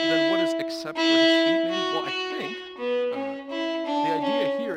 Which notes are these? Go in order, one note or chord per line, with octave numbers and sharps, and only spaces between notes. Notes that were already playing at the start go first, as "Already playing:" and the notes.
Already playing: E4
E4
F#4
F#4
F#4
B3
C#4
E4
D4
C#4